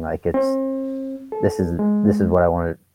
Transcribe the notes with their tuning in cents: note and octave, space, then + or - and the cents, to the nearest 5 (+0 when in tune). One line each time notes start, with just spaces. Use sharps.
C4 +40
A4 -25
G#3 +5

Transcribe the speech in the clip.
Like it's this is this is what i want to